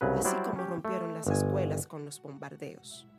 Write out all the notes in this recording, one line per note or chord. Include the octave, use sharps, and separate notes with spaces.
C2 C#3 F#3 B4
F#3 G3 E4 C5 D5
C#4 G4
A3
G1 G#5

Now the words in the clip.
así como rompieron las escuelas con los bombardeos.